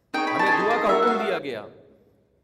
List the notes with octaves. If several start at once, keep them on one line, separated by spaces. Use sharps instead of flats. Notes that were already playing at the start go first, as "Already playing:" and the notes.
D#4 G#4 C#5 G5
B5
A5
G#5
D#4 G#4 C5 D#5 A5
D#5
F#4 A#4 C#5 E5
F#5
F5